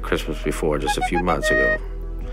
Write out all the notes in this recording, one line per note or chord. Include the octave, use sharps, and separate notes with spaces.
G#5
F#5
G#5
F#5
D#5